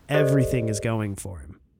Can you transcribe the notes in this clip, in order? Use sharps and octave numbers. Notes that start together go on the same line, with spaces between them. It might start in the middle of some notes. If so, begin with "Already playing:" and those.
G4 A4 C5 D5 D#5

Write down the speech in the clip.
Everything is going for him.